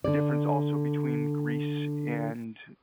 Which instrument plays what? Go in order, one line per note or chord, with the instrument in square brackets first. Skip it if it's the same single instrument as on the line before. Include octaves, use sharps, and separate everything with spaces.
[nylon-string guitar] D3 D5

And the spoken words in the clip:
The difference also between Greece and